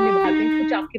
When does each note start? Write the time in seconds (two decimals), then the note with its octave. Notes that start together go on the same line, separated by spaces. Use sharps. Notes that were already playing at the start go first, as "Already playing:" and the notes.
Already playing: G4
0.24 D#4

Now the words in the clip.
निभाते हैं कुछ आपके